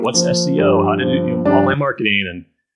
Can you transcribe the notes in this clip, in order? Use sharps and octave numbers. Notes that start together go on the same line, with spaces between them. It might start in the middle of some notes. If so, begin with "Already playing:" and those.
Already playing: A#3
F3
G2
F3
G2 D4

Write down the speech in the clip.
What's SEO? How to do, you know, online marketing and